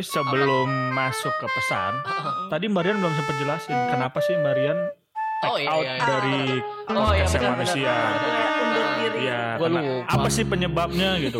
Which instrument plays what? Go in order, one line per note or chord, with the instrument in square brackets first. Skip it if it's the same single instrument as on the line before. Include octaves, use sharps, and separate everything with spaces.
[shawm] C#6
D#4
B5
D#5
C5
A4
D#5
C5
D5
G4
D#6
[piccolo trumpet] A4
[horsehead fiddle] B3 F#5
[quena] D5
A5
[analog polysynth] D7
B6
G#4
A3
E2
B3
[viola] D4 D#4
[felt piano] C#2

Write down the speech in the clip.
sebelum masuk ke pesan, tadi Marian belum sempat jelasin kenapa sih Marian Oh, iya, out iya, iya. dari Oh, podcast iya, benar, manusia. benar, Nah, gue undur Ah. diri. Iya, Gua karena- lupa. apa sih penyebabnya gitu